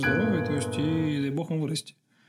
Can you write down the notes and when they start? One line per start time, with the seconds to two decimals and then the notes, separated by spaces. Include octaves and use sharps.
0.03 G1 A#2 F#6 G#6 D7